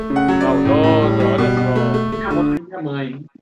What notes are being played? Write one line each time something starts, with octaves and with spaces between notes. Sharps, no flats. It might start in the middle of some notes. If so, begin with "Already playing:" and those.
Already playing: A3
C#3
F#5
F#3
D5
C#3
A2
A2
G3
G3
B2
B2
A3
A3
A3
D3